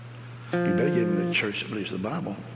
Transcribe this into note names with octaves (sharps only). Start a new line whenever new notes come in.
F3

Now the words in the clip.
you better get him in a church that believes the Bible